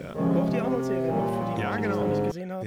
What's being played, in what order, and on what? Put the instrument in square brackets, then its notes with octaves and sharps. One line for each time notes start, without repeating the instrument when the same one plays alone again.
[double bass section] C3 F3 G#3 C#4 [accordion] D#3
[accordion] D3
C3
C3
[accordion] A#2 [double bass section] E3 G3 A#3 C#4
[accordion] G#2
[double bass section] D3 G3 C4